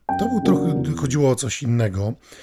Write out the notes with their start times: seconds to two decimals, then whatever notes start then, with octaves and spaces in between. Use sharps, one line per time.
0.09 F#2 G5
0.42 C#3 F#3 A#3 D4
0.76 E2